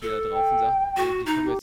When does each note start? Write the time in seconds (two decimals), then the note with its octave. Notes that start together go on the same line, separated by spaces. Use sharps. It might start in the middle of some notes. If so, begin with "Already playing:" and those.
0.02 A4
0.32 G5
0.97 F#4
1.26 D#4 E4
1.44 G4